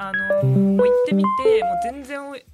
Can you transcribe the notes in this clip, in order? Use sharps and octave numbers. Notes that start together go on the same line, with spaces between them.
G#6
D5
C3
G3
B4
G3
C6
A4
F5